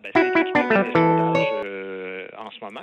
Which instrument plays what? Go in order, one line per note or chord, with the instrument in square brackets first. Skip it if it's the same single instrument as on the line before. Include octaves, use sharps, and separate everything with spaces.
[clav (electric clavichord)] E4 [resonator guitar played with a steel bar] F#4
[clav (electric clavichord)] E4
[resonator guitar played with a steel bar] B3 [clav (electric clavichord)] D4
[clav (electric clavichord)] A3
G3
[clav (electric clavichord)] E3 [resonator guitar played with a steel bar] A4
[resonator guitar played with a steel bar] C#5